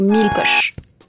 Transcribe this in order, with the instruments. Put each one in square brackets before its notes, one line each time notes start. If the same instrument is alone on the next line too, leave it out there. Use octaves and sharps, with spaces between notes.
[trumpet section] A#3 D4 F#4 G#5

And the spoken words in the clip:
mille poches.